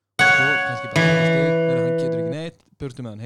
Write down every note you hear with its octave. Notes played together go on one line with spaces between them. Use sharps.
C#5 F#5
E3